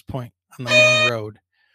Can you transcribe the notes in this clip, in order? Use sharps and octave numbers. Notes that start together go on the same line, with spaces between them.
D#5